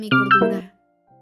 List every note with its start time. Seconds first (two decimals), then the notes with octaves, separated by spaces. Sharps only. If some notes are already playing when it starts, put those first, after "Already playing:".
0.11 C3 D6 F6
0.31 E6 G6
0.41 G3 A#3 E4